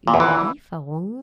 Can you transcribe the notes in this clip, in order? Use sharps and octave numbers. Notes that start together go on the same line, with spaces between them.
A#2
E2
E3